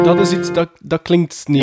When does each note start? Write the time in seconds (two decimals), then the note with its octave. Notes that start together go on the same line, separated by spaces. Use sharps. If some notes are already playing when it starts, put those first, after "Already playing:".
Already playing: F3 F4
0.18 F4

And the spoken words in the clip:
Dat is iets, dat, dat klinkt niet.